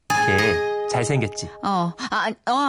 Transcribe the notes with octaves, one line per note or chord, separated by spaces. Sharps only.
G#4
D#5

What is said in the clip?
걔 잘생겼지? 어, 아, 어,